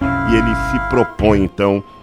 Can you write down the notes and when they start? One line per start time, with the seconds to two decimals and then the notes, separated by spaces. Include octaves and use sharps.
0.01 B1 F2 C#4 E4 F5
0.29 G1
1.19 C#2 B2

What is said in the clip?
e ele se propõe então